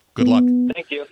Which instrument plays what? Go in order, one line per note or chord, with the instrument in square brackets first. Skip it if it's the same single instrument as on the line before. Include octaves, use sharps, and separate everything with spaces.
[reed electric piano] B3